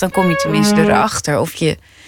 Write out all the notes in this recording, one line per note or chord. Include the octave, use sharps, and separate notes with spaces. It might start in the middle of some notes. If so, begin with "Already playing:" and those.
C#5
G#3